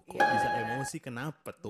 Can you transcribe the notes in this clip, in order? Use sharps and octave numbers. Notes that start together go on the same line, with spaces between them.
G#5